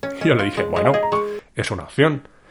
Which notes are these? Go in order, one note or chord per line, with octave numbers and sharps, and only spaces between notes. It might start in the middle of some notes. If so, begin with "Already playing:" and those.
C#4 C#5
C#4 D#5
F4
G#3
G#3 D#5
F5
G#4 D#5
A#5
G#3 C#6